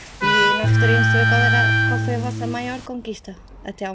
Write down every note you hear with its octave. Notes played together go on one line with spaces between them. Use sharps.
B4
A2 G5